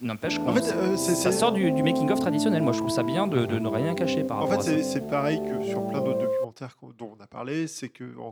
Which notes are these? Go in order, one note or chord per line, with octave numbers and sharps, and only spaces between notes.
E2 E3 A3 D4
E4
E2 C3 G3
A3
D2 D3 A3 C4
A2 A3 D4
E4
G2 D3 A3
G4
G2 G3 E4
C4
G2 D3 G3 C4
C4
D2 D3 A3
G4
A2 G3
C5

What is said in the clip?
N'empêche qu'on. En fait, euh, ça c'est- sort du, du making of traditionnel. Moi, je trouve ça bien de, de ne rien cacher par En rapport fait, à ça. c'est c'est pareil que sur plein d'autres documentaires dont on a parlé, c'est que en